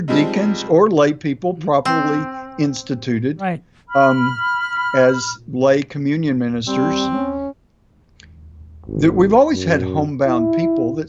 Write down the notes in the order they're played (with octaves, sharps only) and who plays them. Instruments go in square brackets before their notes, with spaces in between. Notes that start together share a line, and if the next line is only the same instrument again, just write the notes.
[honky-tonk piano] F3 G3 G#3 C4 D#4
[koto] C4
[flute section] B5 F6
[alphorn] G3 [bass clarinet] C4
[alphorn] C#4
[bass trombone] G#1
F#2
E4